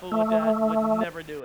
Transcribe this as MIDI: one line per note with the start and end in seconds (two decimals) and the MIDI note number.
0.12 1.03 57